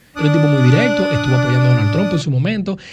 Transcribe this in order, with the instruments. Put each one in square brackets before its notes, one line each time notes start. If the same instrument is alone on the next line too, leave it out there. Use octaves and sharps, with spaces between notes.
[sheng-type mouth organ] D4 D5 D#6 F#6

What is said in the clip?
Él un tipo muy directo, estuvo apoyando a Donald Trump en su momento.